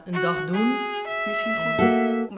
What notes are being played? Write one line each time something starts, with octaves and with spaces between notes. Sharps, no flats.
F#4
G#4
E5
A#3 F#4 A4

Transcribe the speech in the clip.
een dag doen. Misschien En- goed om